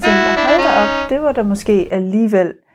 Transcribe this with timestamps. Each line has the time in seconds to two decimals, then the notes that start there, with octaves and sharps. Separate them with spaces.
0.04 E4 F#4
0.36 D4 E4
0.47 D4 E4
0.58 C#4 D#4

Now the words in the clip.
tænker, hold da op, det var da måske alligevel